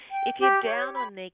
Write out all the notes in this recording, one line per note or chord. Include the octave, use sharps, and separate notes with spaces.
G5
G4
C#5
B5